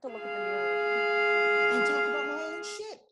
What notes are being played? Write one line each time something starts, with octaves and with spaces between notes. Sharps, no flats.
G#4 F5